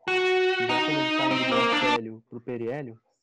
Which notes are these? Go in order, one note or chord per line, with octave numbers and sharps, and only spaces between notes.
F#4
D#4
C4
A#3
D4